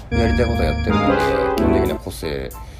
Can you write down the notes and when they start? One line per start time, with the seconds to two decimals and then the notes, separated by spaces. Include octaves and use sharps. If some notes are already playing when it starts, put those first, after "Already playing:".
0.11 G#1 D2 A#3 G#6 D7
0.87 G#1 G2 G#3 A#4 F5 D#6
1.07 C#4 G4 G#4 B4 C5
1.57 D2 F#3 A3 B3 E4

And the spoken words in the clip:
やりたいことはやってるので基本的には個性